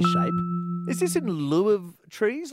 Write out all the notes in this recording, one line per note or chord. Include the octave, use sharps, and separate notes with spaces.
F3 E6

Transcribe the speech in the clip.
shape, Is this in lieu of trees?